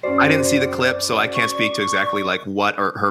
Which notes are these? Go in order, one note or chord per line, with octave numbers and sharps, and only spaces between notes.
F#2 C#4 F#4 C5 D5
C#6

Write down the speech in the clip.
I didn't see the clip, so I can't speak to exactly like what or her